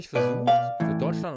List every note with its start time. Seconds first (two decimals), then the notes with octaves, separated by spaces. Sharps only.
0.15 B2 B4 D5
0.47 D5 F5
0.80 A2 E3